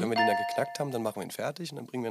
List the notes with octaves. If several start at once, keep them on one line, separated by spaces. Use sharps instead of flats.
F5 A#5 A6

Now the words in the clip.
wenn wir den dann geknackt haben, dann machen wir ihn fertig und dann bringen wir